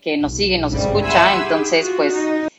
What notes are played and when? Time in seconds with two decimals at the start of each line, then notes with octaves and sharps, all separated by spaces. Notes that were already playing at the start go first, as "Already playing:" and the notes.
0.20 B1
0.70 G1 C2 G#2 C#3 G3
1.02 E5 F#5 G#5 B5 C6 E6
1.39 G4 G#4
1.80 F4 F#4
2.12 D#4